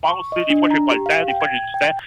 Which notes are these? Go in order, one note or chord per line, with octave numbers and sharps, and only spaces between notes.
C#6
D#5
D4
A#5
G4
F5
G5
G#6
G5